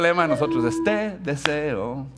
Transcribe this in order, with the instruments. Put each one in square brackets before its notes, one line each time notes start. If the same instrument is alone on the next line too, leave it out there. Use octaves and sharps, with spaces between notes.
[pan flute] D#4
D#5
D5
E4